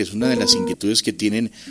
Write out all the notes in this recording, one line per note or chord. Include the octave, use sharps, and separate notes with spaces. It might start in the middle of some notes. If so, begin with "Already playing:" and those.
A#3 A#4
A#3 B3 B4
G3 A#3 A#4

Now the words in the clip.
Es una de las inquietudes que tienen